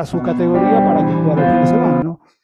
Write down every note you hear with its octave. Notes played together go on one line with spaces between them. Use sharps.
B2
G3 D4 G4 C5
E3
B3 F4 C5